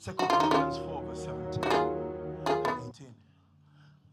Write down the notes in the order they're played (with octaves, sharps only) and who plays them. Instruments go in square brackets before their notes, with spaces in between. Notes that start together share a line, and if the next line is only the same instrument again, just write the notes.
[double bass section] D#2 D#3 F#3 [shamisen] F#4
[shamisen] F4
D#4
C#4 F4
F#4
F4 G#4
F4 G#4
B3